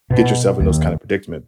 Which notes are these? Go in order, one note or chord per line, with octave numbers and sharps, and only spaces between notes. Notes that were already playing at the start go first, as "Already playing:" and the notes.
B2
D#2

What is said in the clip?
get yourself in those kind of predicament.